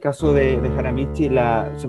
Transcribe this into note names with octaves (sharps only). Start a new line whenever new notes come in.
D2
D3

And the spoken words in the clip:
caso de, de Haramichi. La, se,